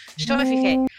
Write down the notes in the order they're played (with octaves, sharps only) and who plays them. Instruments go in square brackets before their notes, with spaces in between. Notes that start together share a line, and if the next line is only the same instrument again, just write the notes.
[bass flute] D#3
A#3
C4